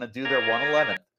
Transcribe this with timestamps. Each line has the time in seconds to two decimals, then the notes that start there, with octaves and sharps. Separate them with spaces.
0.25 G#4 A#4 D5 F5 G#5 A#5